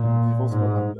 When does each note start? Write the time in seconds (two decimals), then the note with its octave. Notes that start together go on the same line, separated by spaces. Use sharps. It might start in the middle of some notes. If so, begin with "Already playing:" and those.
Already playing: A#2
0.50 G#2